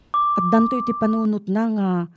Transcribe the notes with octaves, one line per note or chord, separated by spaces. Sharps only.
D6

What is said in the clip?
At danto iti panunot na nga